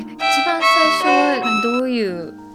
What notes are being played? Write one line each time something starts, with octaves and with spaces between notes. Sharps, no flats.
E5 G5
E5 C#6
F#4 C5
E6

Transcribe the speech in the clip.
え。一番最初はどういう